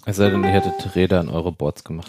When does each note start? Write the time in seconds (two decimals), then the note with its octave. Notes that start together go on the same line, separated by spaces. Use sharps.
0.25 F#4
0.34 F4
0.43 G4